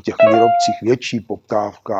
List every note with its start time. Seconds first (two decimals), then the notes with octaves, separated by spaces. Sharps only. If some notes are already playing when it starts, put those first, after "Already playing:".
0.20 E5
0.27 C#5
0.34 F5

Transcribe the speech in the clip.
těch výrobcích větší poptávka